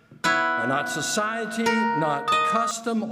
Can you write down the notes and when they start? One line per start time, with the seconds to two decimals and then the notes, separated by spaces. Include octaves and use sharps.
0.24 B3 E4 C#5 F#6
1.66 A#4
2.28 D#5 A5 D#6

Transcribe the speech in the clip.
uh, not society, not custom.